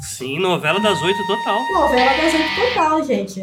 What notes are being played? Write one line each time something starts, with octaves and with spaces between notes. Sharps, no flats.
A#5
G3 B3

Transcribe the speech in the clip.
Sim, novela das oito total. Novela das oito total, gente.